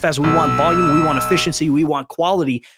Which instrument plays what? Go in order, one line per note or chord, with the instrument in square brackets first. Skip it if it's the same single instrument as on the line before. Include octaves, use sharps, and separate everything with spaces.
[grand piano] B1 [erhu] E6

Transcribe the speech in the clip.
fast. We want volume, we want efficiency, we want quality.